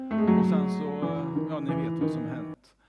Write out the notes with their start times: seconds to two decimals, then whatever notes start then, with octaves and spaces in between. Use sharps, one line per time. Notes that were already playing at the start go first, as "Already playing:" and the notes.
Already playing: C4
0.11 A3
0.18 G#3
0.27 F#3
1.02 E3
1.36 D#3
1.69 E3
2.01 D#3